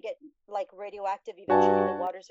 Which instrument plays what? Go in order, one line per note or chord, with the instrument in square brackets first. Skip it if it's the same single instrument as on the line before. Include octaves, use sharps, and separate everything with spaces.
[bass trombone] G2 [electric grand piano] F#4 G#5 A5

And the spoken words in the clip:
to get like radioactive? Eventually, the waters